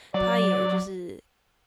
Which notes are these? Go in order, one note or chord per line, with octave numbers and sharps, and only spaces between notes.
F#3 D5